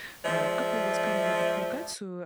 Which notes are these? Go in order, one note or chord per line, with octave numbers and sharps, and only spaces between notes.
F3 G#3 D5 E5